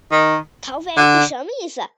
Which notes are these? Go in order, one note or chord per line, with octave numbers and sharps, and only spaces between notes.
D#3
D3